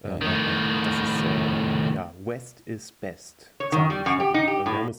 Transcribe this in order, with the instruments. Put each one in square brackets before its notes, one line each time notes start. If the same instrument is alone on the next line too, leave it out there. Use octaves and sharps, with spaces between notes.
[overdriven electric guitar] A2 D#3
[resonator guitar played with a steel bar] C#5
D#3
G3
F#2
G4
D#4
G4
A2